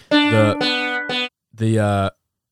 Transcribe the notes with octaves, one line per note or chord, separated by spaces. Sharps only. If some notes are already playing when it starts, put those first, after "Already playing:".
D4
B3
B3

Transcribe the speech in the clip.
the the uh